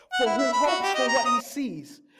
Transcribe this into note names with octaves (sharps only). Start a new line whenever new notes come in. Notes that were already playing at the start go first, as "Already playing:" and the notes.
F#5
E4
E5
B5
F#4
G4
D#5
A#5
D#6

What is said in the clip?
For who hopes for what he sees?